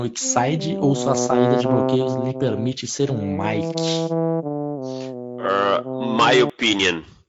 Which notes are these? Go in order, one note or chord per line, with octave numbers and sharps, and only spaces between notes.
C4
G3
B2
B2
C3
C3
C3
D3
E3
E3
E3
D3
C3
B2
C3
D3